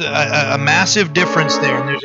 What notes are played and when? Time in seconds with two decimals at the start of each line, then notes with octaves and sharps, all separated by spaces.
0.06 A2 C#3
1.17 A3 C#4 D4 G#4 A#4 C#5